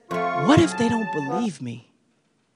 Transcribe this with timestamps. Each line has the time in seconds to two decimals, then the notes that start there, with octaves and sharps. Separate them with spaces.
0.11 F2 A3 F4 C#6
0.58 F#3 G#4 F5
0.71 A5
1.28 F3 B3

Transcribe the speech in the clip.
What if they don't believe me?